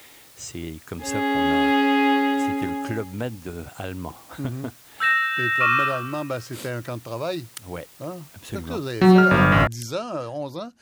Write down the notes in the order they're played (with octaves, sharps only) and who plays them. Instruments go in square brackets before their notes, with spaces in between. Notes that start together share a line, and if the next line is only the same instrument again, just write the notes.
[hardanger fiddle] C#4 G#4
[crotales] E6 G6 A#6 E7
C#6 D6 F6 D#7 E7
[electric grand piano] F#3
F6
G1
A1